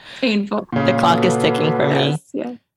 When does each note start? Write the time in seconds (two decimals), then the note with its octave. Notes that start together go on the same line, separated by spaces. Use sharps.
0.73 A#2 C#3
1.11 F#4 A4 B4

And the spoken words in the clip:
Painful. The clock is ticking for me. Yes, yeah.